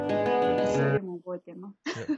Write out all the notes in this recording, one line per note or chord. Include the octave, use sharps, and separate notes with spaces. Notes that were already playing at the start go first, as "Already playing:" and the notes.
Already playing: B3 D4
G#3
B3
D4
G#3
C#3